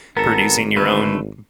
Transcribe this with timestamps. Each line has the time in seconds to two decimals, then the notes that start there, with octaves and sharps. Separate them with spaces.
0.17 G#1 B3 A4 A#4
0.77 D3 A3 B4